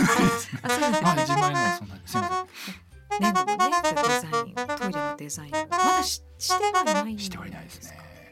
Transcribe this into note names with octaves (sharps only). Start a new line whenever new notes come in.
A#3
B3
A#3
B3
D4
D#4
F4
D#4
F4
G#4
F#4
F4
F#4
F4
F#4
G#4
F4
F#4
G#4
F#4
F4
D#4
D4
A#3
B3
A#3
B3
D4
B3
D4
D#4
F4
F#4
F#4
G#4
F#4
D#4
D4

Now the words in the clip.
いですね。あそうじゃない、ねはい自前のはそんなすいません。粘土もねじゃあデザイントイレのデザインをまだししてはいないんしてはいないですね。